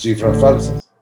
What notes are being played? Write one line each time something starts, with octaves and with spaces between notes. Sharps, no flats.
A1 D3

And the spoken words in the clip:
cifras falsas,